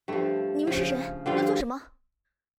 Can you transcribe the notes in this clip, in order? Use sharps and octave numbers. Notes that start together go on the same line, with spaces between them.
G2 F3 A3
C#3 F3
G2 D3 F3 F4